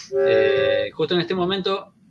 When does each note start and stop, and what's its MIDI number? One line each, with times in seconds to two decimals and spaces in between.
0.11 0.81 67
0.11 0.81 73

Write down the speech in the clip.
Eh, justo en este momento,